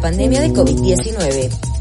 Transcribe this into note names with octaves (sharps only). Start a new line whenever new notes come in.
B2 C4
C4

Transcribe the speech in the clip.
pandemia de COVID-19.